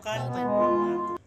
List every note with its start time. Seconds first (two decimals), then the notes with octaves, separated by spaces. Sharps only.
0.11 B2
0.27 B3
0.44 G#3
0.59 F4